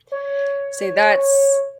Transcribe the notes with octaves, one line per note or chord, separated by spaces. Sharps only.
C#5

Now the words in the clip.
Say that's